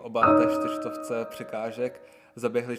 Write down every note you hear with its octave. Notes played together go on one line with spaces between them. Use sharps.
D#4 C#5 D#6 E6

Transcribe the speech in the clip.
oba na té čtyřstovce překážek zaběhli